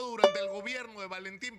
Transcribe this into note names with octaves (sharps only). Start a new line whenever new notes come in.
D5